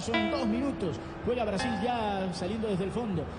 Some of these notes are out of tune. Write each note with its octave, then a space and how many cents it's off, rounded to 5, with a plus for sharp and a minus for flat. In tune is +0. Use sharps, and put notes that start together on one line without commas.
E4 +0 F5 +5
C4 +0 G#5 +45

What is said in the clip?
Son dos minutos. Juega Brasil ya saliendo desde el fondo.